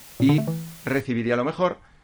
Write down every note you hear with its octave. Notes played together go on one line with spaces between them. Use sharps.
A#2
D3
A3
E3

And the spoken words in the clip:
y recibiría lo mejor,